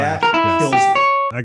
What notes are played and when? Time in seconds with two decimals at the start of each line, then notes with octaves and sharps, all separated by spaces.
0.23 A#4
0.34 E4
0.73 G4
0.95 C#5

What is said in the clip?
laugh. Yes. Kills me. That